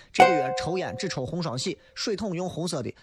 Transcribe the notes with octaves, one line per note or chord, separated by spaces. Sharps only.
C5 F#5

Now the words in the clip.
这个月抽烟只抽红双喜，水桶用红色的。